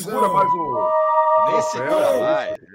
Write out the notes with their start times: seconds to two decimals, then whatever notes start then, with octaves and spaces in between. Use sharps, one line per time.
0.15 B5
0.73 D#5 A#5 D6
2.01 D#5